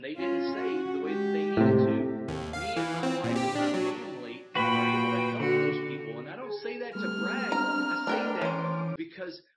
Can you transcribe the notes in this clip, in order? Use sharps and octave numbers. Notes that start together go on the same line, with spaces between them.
C#4 F4
F#4
G#3 G4
A2 C3
D#2
F5
E3
C4
A#2
G4
D4
F#3
A#2 F#4 B4 G5 B5
D3 F#4
G#4
G3 A3 B3 F6
C4 D4 A#5
A3 D4 A#4 B4 G5
E3 C#4 C5 D6